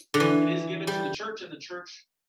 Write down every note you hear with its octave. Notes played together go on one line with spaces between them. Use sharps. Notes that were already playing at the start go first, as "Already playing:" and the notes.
D3
E3
G3